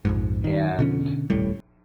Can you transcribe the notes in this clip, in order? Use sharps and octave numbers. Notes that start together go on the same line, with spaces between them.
A#1 F2 G#2
D#3
B2 D3 C#4
D#1 C2 A2 G3